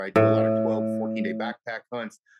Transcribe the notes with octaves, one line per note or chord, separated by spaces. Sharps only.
A2